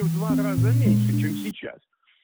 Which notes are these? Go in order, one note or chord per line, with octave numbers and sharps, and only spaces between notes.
E3
C4
A#2
G#3
D4